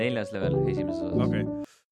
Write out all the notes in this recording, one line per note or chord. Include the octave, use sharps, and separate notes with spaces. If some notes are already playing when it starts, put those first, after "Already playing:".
Already playing: C#5
C#2 C#3 E3 B4
G4
F#4
D4
E4
D4
A1 A2 F#3 D4
D4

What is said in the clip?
neljas level esimeses osas. okei okay